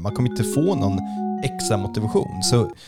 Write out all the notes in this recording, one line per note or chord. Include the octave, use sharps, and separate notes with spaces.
G#3 F#4
F#4
G#4
C#4
G#3 F5
G#3 F#5
F#4 F#5
F#3 F#5
F4
A#3
F#3 F#5
G#5
F#3
F#5
F4
G#5